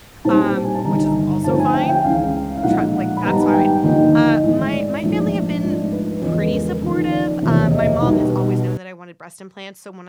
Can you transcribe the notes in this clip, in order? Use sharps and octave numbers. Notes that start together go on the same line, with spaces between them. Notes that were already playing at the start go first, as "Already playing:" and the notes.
B1 A#2 G3 C4 A5
G#5
A5
G1 G2 D#3 A#5
D#2 D3 F3 A3 C4 A5
G#5
G5
G5
C#2 C#3 E3 F5
F5
B1 A#2 F3 G#3 F#5
B5
G#2 D#3 G3 B3 A#5
A5
G#5
G5
D#2 D3 F3 A#3 D#4
D#5
D#5
A2 E3 G#3
D5
A#1 G#2 F3 A3
G#2 F3 A3 D4
B4
E2 C#3 F3 G#3 B3
A4
A#4
D#2 C#3 F3
D5
E1 D2 C3 F3 A#3
E5
D#5
B1 B2 G3 B3